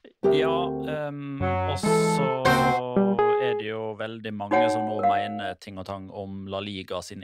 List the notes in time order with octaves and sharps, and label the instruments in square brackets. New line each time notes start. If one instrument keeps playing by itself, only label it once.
[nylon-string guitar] D2 C4 G4 A#4 E5
[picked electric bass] F#2 [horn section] F#3
[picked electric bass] E3 G#3 [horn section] A4
[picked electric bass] D1 C#3 A#3 [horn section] C4 [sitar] F#4 C5
[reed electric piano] G3
G#4
[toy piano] D#4 F#4 C#5 F#5 G#5
A#4 F5